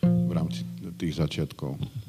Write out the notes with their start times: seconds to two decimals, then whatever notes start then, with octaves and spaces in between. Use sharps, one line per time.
0.03 A#2 F3